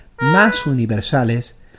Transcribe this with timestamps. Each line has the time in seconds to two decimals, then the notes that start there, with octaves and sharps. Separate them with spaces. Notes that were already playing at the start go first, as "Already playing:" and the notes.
0.20 A#4
0.40 B4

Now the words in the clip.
más universales